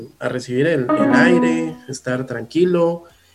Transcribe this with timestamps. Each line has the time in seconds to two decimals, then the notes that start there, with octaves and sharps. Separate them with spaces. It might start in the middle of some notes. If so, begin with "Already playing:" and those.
0.89 D#4
1.00 C#4
1.10 B3
1.21 B3